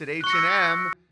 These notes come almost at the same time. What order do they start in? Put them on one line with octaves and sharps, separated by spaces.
F#6 C#6 C#7 A#6 E6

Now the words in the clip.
at H&M.